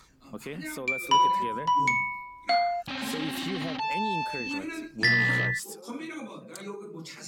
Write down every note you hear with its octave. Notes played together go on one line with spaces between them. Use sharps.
D7
B5
B5
C#7
F5
C4 C#4
A5
B1 A6 B6